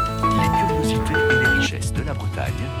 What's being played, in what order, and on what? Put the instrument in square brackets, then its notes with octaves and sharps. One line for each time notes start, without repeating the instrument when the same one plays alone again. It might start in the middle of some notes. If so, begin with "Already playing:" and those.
Already playing: [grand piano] E6
[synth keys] A3
[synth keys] E4 [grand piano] C#6
[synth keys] E3 [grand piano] A5
[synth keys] E4 [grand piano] A5
[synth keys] A4
A3
E2
[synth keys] A4 [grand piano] F#6
[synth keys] A3 [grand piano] F#6
[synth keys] C#4 [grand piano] F#6